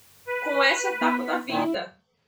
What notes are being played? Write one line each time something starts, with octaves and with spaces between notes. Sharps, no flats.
B4
B3 B6
A#2 D#3 E4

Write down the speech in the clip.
com essa etapa da vida.